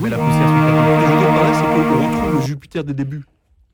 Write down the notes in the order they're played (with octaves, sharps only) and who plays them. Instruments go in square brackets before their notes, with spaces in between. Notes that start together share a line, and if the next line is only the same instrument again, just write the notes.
[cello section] D#3 A#3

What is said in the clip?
met la poussière sous le tapis. Ce que je veux dire par là, c'est qu'on retrouve le Jupiter des débuts.